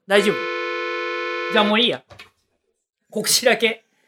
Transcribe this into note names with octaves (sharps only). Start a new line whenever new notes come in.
F4 A4 B4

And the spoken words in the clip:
大丈夫？じゃあもういいや。告知だけ